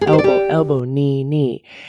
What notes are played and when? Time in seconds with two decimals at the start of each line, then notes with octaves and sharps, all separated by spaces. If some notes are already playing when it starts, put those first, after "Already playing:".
0.01 G#4
0.07 G4
0.13 C5
0.18 D5
0.24 G4